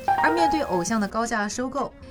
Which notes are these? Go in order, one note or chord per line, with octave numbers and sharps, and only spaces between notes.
G5
A#5
A#4
G#5